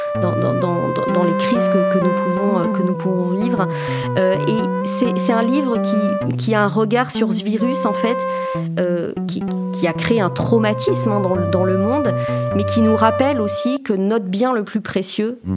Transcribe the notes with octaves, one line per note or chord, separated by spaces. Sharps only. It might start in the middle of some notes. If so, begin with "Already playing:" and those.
Already playing: D5
A2
B2
C3 C5
G3
F#3 D5
G3 C5
G3
A3
A3
G3
E3 B4
G3
F#3
E3
D3
C3
B2
D3
F#3
G3 C5
F#3
G3
G3 D5
B2
C3
D3
A3
G3
F#3 C5
E3
F#3
F#3
E3
F#3
G3
F#3 B4
E3
C3
B2 C5
B2
G2 D5
A2
G2
B2
B2
G2
D5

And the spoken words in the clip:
dans, dans, dans, les crises que, que, nous pouvons que nous pouvons vivre. Euh, et c'est un livre qui qui a un regard sur ce virus en fait. Euh, qui, qui, a créé un traumatisme hein, dans, dans, le monde, mais qui nous rappelle aussi que notre bien le plus précieux, mmh.